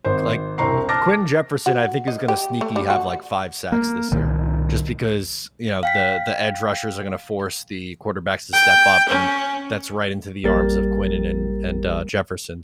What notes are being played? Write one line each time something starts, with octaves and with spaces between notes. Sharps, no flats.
G#1 C5
E1 C2 C4 A#5 C#6 C7
A5 D6 F6 F#6 A6 A#6
F#4
D#5
G4
A3
G3
F#4
A#3
C2 A#2 D#3
F5 G5 B6
G5
C#4
A1 G3 A#3 G4 A#4 A6